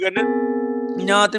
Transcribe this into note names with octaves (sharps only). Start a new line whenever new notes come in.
B3 C4 G#4 A#4 G#5 A6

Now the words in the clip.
ගැන ඥාති